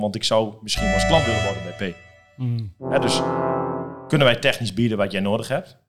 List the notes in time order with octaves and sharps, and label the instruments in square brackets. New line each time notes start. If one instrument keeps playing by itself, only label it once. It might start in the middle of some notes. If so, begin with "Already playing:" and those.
[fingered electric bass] G#1 F#3 [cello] D5 F#5 [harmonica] E5
[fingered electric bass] F2 A2 [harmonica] B3 E5
[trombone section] F2 C3 E3 C#4